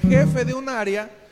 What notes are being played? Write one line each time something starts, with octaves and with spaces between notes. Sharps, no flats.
D#3 F#3 B3 C#4